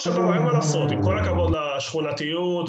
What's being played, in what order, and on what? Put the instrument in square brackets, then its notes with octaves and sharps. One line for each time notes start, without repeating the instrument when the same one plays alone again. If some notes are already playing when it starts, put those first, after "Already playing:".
[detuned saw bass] F3
F#3
F3
D#3
D3
D#3
D3
D3
G#2
G2
F2
F2